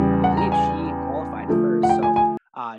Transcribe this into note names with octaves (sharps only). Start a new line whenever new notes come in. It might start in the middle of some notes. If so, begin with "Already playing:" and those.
Already playing: E2 C#3 E3 G3
F#5
A#5
G#5
D3 F3 A3
F#5
G5
G#5
G#5